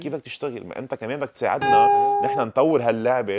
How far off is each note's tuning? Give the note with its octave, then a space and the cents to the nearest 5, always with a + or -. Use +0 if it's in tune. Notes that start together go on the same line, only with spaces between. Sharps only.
G#4 -40